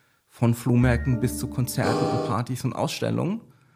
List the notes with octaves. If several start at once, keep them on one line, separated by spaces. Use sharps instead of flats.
D2 F6 A#6
G#3 A3 D4
E2 G2 D#3
E4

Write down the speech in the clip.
von Flohmärkten bis zu Konzerten und Partys und Ausstellungen.